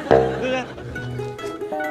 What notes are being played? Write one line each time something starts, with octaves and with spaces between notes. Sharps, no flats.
C2